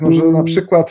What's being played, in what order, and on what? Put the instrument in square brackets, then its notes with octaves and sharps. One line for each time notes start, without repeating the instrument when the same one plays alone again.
[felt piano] E3